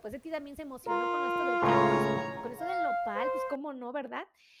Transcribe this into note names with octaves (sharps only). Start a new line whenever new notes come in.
F4 A#4
C#2 A2 C#3 C#5 A#5
F5
C5